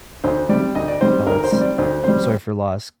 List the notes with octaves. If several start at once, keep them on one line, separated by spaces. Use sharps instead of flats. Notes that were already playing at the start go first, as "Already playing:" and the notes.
D2 C5
C3 G3 D5
D2 D#5
D5
C3 G3 C5
D2 A#4
C5
C3 G3
D5
D2 C5
C3 G3 C5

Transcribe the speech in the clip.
Um, but no, it's I'm sorry for loss.